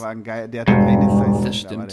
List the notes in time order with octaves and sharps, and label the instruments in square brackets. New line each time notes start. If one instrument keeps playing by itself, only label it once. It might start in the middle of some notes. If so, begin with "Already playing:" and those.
[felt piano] E1 [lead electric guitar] G2